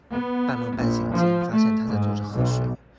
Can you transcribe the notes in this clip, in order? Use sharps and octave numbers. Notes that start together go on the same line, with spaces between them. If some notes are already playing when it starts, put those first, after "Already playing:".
B3
A#1
F3
A3
G#2
B1